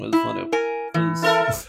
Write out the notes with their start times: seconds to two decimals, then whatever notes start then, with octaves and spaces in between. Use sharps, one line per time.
0.13 E4
0.52 A#4 G#5
0.94 E3
1.22 E4 A4 A#4